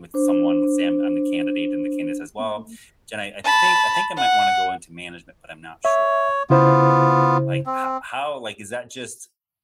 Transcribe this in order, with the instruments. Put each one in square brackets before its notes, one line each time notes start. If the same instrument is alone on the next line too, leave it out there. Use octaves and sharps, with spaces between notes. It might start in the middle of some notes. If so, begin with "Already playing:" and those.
[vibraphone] D4 C5
[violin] A5 B5
F#5
[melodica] C#5 [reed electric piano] E5
[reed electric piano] C#3 E4 C5 [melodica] B3 F4
[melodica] C4